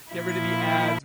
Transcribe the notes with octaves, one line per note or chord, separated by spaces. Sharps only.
A#2 F3 E4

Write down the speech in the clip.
get rid of the ads,